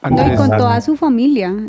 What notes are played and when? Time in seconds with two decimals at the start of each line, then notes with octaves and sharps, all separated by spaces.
0.10 D#3
0.17 C#3
0.23 F2
0.30 A2
0.36 G#2